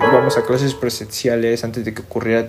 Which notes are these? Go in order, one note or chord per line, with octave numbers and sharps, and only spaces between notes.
A4 A#4 C#5 D5 G#5 B5